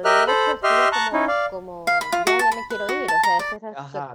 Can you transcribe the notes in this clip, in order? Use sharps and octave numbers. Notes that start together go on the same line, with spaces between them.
G4 A#4 D#5 E5 F6 F#6
A4 C5 B5
G4 D#5 E5 C6 F6
A5 A#5 C#6 F#6
C#4 D#4 E4
D5 F5
F5
B5
F4
F#4
A5
B5
B4
F#4
A5
A#5
D5